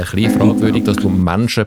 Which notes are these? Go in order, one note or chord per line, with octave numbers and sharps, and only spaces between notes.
G#3 B3 C4 D#4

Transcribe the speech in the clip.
bisschen fragwürdig, dass du Menschen